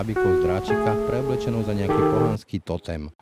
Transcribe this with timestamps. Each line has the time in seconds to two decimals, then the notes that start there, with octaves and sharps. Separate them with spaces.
0.16 F#4
0.68 A3 G#4
1.89 D#3 G4 A4